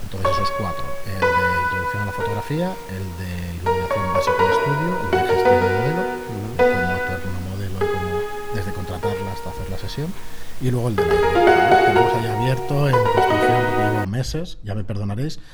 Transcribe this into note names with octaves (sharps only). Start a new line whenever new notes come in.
C#5 C#6
B4 B5
A#4 A#5
A#4 A#5
C#5 C#6
C#5 C#6
B4 B5
A#4 A#5
A#4 A#5
F#4 F#5
A#4 A#5
B3 B4
A#4
B3 B4
G#4
A#4
G#4
G#4
A#4
F4 F5
F#4 F#5
F#4 F#5
A#4 A#5
B4 B5
A#4 A#5
F#4 F#5
D#4 D#5
B3 B4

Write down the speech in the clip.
Entonces esos cuatro, el de introducción a la fotografía, el de iluminación básico de estudio, el de gestión de modelo, de cómo actuar con una modelo y cómo desde contratarla hasta hacer la sesión, y luego el de Lightroom, ¿vale? Tenemos ahí abierto en construcción porque llevo meses, ya me perdonaréis,